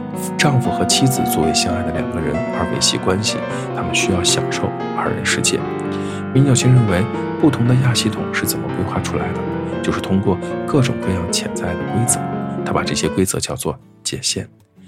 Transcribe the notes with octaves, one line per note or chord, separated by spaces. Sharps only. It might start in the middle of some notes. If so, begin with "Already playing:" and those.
Already playing: G#2 D#3 F#3 B3
F#3
A#2 F#5
B3 F5
G3 F#5
A#2 F#5
A#2 F5
B3 D#5
B2 D#5
A#3
E5
F#3
C5
B2
B2
A#3 D5
C#5
C5
C3 B4
F#4
F4
A#3
F4
E4
F3 F#4
F4
C3 G4
C3 G#4
A#3 G#4
G2 A4
A4
F3
G#4
D3 F#4
G4
G2 G4
G2
F3
G2 G#4
G#4
A3 A4
E3 A#4
G2
G2
A3
G3
E3
C3
F2
A4
G3
A#4
E3
B4
A#2 C5
A#3
F3
C5
A#2 C#5
A#2 D5
A#3 B4
G#3 A4
A#4
F3
C5
C#3
F#5
F#2 F5
G#3
F3
A3 C5
B4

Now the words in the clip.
丈夫和妻子作为相爱的两个人而维系关系，他们需要享受二人世界。米纽钦认为，不同的亚系统是怎么规划出来的？就是通过各种各样潜在的规则，他把这些规则叫做界限。